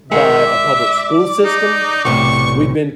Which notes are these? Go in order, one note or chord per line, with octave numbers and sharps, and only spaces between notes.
D#3 G#3 G#4 E5 F#5
D5
D#4
B1 A2 C3 C#6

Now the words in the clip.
by a public school system, we've been